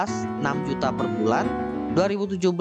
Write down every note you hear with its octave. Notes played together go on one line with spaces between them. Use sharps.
A2 F#4
A2
B3
F#3
F#3
A2
G#2 F4
B3
B3
D2 F#4
D2
D3
A2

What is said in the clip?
6 juta per bulan. 2017